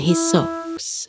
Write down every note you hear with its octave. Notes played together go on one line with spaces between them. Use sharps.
E4